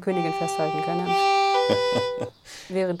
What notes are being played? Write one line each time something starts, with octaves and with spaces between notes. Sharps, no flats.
G4
G4
B4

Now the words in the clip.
Königin festhalten können. während